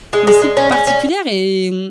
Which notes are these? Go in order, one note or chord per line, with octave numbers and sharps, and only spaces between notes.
G#3
G#3
G#3
C#4
C#4
C#4